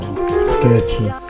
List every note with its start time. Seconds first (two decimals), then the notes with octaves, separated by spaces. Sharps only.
0.16 F4 G4
0.32 F#4 G#4
0.47 A4 B4
0.63 A#4 C5